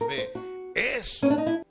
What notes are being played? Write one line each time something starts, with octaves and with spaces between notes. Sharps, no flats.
A#4
C5
F#4
C#4
D4
D#4
E4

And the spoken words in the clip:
fe, eso